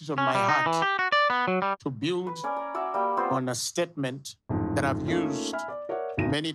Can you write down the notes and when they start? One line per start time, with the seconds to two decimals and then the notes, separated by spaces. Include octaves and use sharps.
0.18 C#4
0.35 G3
0.49 D#4
0.66 E3
0.82 G4
0.99 F#4
1.12 D5
1.30 B3
1.48 F#3
1.62 G3
2.27 B4
2.43 C#4 A#4 D5
2.56 A#5
2.74 F#4 D5 E5
2.94 G3 A#3 G5
3.17 B3 C4 F4 C5
4.49 A1 F2 G#2
5.06 A3 A#3 C#4 D#4 F4
5.53 E5 G#5 B5 F6
5.68 D5
5.89 A#4 C#5 D5 E5 F#5
6.17 G#1 D2 B2 D#4 A#6 D#7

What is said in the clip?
it on my heart to build on a statement that I've used many